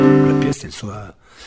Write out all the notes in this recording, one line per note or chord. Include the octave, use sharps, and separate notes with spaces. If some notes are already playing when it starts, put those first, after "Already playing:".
Already playing: D3 G3 C4